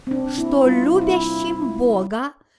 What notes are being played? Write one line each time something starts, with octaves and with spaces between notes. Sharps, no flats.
C4
C3 D4
A#3 E4
G3 F4
E4
C3
E4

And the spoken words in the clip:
что любящим Бога,